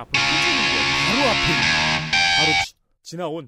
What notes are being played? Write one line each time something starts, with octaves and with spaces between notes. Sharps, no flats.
C#4 F4
D#2
F5 G5